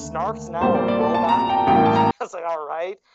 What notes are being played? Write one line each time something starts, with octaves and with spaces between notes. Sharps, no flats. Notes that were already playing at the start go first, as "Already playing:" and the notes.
Already playing: D#2 D3 A3
A#1 A#2 G3 A#3 C5
D5
D5
A5
A5
A#5
A5
G5
A1 A2 G3 A#3 G5
A5
A#5